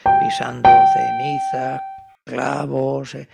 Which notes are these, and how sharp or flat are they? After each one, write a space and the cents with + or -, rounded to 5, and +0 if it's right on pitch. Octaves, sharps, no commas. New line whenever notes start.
G5 +0
G5 -20